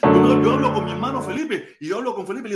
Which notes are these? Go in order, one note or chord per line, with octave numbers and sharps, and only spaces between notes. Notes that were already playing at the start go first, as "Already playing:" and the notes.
F#2 D3 F#3 A3 D4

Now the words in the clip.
Yo, me, yo hablo con mi hermano Felipe y yo hablo con Felipe y le